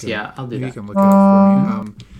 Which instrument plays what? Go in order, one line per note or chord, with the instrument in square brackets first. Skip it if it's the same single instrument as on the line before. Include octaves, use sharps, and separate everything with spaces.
[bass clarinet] G3